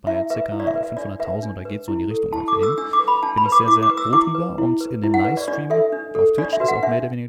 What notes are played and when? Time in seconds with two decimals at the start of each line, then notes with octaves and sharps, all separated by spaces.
0.07 E4 E5
0.30 B4 E5
0.52 E4
0.60 D5
0.67 E5
0.75 B4
0.83 E5
0.97 D4 D5
1.20 B4 E5
1.43 D4
1.65 B4
1.88 E4
2.11 A4
2.33 E4 A5
2.48 D6
2.54 A4
2.63 E6
2.78 D4 E6
2.93 D6
3.00 B4
3.08 B5
3.23 D4 A5
3.38 B5
3.46 B4
3.52 D6
3.67 E4 D6
3.83 D6
3.91 B4
3.97 E6
4.13 E4 D6
4.35 B4
4.58 E4
4.81 B4
5.03 E4
5.14 F#5
5.25 B4
5.37 D5
5.48 D4 D5
5.70 A4 E5
5.92 D4
6.15 A4
6.38 D4 D5
6.53 E5
6.60 F#4 B4
6.68 F#5
6.83 D4 E5